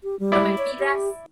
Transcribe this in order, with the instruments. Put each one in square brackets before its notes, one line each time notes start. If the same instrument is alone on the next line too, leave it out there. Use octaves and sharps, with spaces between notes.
[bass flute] G4
G3
[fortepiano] E4 D5
[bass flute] C#5
G4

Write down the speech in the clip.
No me pidas